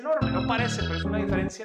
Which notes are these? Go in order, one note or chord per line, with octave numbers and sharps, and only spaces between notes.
C2 A2 C4 E6
A2 D3 F#3 E6 F#6 G#6
E2
G3 C#4
G#1 E2